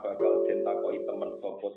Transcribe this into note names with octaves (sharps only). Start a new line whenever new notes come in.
F4 G4 A4 C#5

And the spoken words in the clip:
bakal den takoi temen sopo